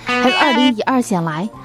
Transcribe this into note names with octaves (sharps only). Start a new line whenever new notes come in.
B3
F#4
E4
D4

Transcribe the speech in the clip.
还是二零一二先来？